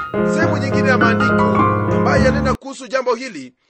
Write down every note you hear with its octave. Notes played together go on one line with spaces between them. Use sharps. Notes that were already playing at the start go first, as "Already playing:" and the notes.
Already playing: D#6 F6
F3 G#3
G#2
F3 G#3
G#2 E6 F#6
D#6 F6
F3 G#3
B5 C#6
C#6
G#2 C6 D6
F3 G#3
D2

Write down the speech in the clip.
Sehemu nyingine ya maandiko ambayo yanena kuhusu jambo hili